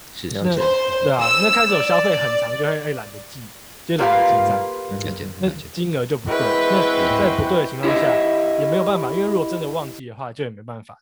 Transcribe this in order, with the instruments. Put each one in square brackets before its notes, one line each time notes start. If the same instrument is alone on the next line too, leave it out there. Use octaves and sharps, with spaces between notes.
[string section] C5
E6
D5
[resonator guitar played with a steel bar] A#3 F4 G4 B4 F5
[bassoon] G#3 [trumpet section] C4 F#4 G5 [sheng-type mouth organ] E4 [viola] B4
[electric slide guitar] E4 G4 B4 D#5 E5